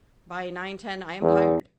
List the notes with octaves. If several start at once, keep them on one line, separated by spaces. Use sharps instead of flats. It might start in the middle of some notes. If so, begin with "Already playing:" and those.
E2